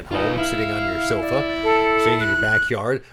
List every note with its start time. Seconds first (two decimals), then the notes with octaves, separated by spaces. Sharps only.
0.12 D#4 F4 B4
0.37 E4 F5
1.21 D5
1.64 A4
2.20 F#6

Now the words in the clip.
at home, sitting on your sofa, sitting in your backyard.